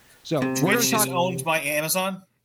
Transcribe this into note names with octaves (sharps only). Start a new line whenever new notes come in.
C3